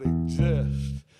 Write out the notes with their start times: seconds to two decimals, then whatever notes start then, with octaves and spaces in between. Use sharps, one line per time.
0.05 E2
0.39 C#2